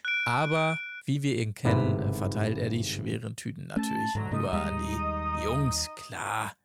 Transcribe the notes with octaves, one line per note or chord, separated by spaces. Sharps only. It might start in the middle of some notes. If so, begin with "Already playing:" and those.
F#6 D7
G1 G#2 C3 E4 B4
A3 C#4 A5
D2 G#2 F#3 A#5
G#2 C#3 A3 D#4 D#5 D#6
D#2 G3 G#3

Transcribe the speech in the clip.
Aber wie wir ihn kennen, äh, verteilt er die schweren Tüten natürlich nur an die Jungs, klar.